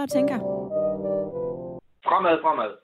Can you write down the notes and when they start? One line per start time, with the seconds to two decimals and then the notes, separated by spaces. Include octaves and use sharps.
0.10 D2 C3 G3 D5
0.40 D5
0.70 G2 D#3 G3 D#5
0.99 D5
1.29 D2 C3 F3 C4 B4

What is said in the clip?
og tænker? Fremad, fremad.